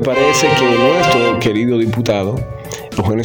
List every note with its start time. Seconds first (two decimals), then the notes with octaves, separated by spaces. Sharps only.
0.11 C4 G4 C5
0.40 A#4
0.69 C5
0.97 C5 F5